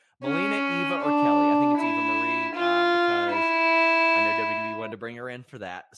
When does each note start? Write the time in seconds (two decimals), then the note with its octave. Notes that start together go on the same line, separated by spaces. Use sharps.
0.24 C#4
1.01 D4
1.78 E4
2.54 F4
3.31 E4